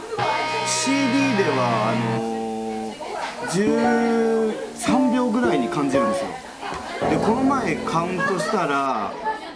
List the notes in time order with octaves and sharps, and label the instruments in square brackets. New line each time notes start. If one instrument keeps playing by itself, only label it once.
[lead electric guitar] B1 D#4
[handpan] D4
F#5
D4
F4
C#5
[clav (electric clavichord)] B1 E2 [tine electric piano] A3 C4 F#4